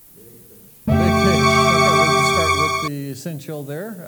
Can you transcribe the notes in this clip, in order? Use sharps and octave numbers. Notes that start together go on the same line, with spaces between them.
F2 C#3 A3 G4 E5 C#6 D6 C#7